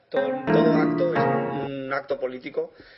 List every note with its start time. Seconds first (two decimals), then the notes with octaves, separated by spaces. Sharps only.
0.16 C4
0.47 E3 A3 A#3 D4 E4
0.74 F4 D#6 B6
1.16 C#3 A#3 C4 F5 G#5